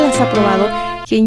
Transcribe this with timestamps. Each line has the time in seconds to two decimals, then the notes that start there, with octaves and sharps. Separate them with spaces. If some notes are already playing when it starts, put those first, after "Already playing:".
Already playing: C4 F4
0.14 A#2
0.35 A3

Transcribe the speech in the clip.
las ha probado, quien